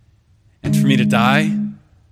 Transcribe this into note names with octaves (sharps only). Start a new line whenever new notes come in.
D3 G#3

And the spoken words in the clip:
And for me to die,